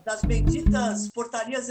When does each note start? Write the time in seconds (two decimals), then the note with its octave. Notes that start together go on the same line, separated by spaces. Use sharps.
0.23 G1
0.47 E4
0.66 G#3